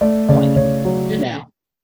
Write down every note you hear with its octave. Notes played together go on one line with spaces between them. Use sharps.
A3 D5
C#3 D5
C#3 C#5
F#3